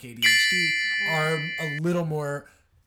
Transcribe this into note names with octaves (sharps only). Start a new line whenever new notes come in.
A6 B6 C7 D7 F#7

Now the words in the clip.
ADHD, are a little more